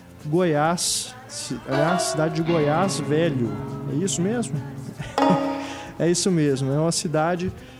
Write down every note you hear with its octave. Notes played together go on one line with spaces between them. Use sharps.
D4 E4 G4 F#5 G#5
F#4 F5
D2 A#2 C#3 G#3 G#4 C#5
C#4 D#4